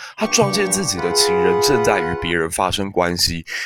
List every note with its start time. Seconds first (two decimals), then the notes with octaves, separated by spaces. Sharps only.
0.20 G2 A#2 G4 C#6
0.97 F4 G#4 B4 F#5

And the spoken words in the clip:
他撞见自己的情人正在与别人发生关系，